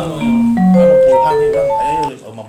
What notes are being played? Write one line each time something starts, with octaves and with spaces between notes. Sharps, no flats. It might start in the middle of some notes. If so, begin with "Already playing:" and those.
A#3
F#3
C5
A#5
A4
C#5
A5